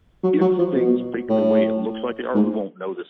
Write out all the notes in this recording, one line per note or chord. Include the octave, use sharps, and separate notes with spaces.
F#3
F#3
F3
B2
A2
G#2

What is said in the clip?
if things break the way it looks like they are, and we won't know this